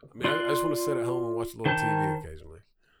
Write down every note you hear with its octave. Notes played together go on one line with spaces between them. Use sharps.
F4 D5 C6 F#6
D#3 C5 G5 A5 G6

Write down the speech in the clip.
I mean, like, I, I just want to sit at home and watch a little TV occasionally.